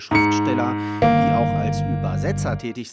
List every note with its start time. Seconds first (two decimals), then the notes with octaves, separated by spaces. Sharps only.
0.11 G#2 C#7
1.02 G1 D3 D#3 A#3